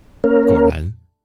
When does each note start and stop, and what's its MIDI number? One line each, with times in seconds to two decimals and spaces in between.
0.24 0.70 58
0.24 0.70 61
0.24 0.70 70